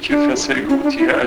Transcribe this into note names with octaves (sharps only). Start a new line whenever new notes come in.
D4
C#4
D4
E4